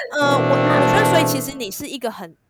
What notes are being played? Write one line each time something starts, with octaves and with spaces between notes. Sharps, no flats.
B2 E3 A3 A#3 C4 D4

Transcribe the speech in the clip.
呃，我我觉得，所以其实你是一个很